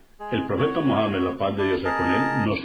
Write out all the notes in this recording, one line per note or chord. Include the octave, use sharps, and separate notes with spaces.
G#3 G#4
F#4 C#5
E4 D5 A5
G#4 A#4 D#5 A5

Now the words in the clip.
el profeta Mohammed, la paz de Dios con él, nos